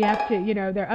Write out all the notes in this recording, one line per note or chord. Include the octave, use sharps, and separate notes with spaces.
G#5
G5
E5
G#5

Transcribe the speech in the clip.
have to you know there are